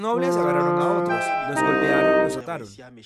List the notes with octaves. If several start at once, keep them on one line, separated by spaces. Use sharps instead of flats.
F3
G#3 E5 G5
C2 D#4 D#5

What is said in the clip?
nobles agarraron a otros, los golpearon y los ataron.